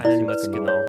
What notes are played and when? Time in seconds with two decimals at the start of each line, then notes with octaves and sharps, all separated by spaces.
0.05 E4 D5
0.28 B4
0.54 G#4
0.68 C#5